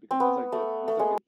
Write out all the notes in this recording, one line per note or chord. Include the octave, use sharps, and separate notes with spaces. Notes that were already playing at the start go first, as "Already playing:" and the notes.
C4
B3
A3
A3
G#3